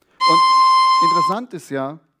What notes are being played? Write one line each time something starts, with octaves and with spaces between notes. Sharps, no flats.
C6